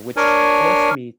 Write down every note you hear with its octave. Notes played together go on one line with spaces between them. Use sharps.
D4 A#4 C#5 G#5